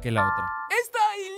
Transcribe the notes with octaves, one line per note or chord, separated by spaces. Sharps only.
A5 C6 D6 F6 A6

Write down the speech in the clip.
que la otra. ¡Estoy